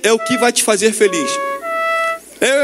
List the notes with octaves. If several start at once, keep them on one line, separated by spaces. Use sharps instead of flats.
E5
C#5
E5